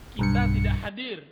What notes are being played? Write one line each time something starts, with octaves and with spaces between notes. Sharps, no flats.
B1 G2 C#7